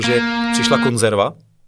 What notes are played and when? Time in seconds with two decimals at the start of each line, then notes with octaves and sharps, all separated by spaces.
0.04 A#3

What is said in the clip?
že přišla konzerva,